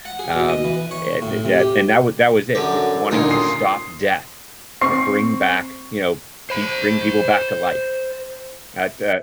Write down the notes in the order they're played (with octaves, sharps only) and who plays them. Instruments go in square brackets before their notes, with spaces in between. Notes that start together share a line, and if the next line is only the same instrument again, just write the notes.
[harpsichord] F#5
G#4
B2
D#5
E3
C#5
A2
C3
G4
F#2 D3 G4
[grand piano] D#1 D3 D#4 [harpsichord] C#4 F4 A#4
[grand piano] C6 D#6 C7
[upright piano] C4 C#6 C7
[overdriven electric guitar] C5 B5